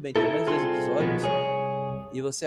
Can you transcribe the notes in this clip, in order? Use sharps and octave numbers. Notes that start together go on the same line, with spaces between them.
D#4 E4 A4
C2 C4 F4 G#4 A4 C6
B1 B2 D#3 F3 G#3 B3
C2 G#4 C#5